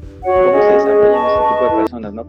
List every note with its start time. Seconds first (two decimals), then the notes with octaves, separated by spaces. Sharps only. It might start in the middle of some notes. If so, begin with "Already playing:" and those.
0.22 F#4 C#5 F#5
0.51 C#4 G#4 D#5
0.81 C#4 G#4 D#5
1.11 B4 D#5 A5 C#6
1.41 B4 D#5 A5 C#6
1.70 E4 A4